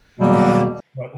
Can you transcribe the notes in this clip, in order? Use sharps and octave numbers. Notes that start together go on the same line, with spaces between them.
E2 B2 D#3 F#3 G3 A#3